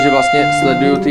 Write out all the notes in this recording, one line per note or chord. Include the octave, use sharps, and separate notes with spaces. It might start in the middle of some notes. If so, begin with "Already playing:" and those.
Already playing: F5
D3
F3
F#3
G3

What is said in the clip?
že vlastně sleduju ty